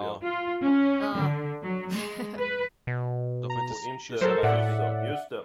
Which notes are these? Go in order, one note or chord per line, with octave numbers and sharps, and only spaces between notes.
F4
C#4
D3
F#3
G#3
B4
B2
A#5
F#3 A4 A#4 C5
A2 D5 E5 F#5